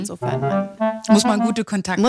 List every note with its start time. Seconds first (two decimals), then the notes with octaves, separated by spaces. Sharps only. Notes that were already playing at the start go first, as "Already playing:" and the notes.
0.22 B2
0.31 C3
0.41 C#3
0.50 G3
0.80 A3
1.09 A3
1.24 B3
1.39 A#3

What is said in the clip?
insofern man muss man gute Kontakte haben.